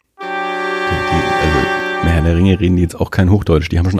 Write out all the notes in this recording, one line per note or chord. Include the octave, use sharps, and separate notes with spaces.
F#3 D4 G4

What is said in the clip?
Die, also im Herrn der Ringe reden die jetzt auch kein Hochdeutsch, die haben schon